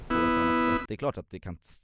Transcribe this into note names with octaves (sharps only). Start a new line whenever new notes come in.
B3 E4